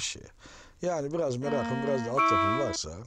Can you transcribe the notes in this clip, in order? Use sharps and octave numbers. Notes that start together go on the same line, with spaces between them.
A#3
E4 C#6 E6 D7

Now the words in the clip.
şeye. Yani biraz merakın biraz da altyapın varsa